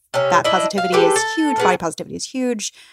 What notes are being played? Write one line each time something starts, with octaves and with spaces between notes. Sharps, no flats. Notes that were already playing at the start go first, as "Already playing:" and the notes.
C3 C#4
D4 E4 D#5
F5
G#3 G4 A4 B4
A4
A#3 B3 G#4